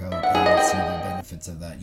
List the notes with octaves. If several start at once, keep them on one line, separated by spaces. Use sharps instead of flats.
E5
F#5
G#4
D#5
G5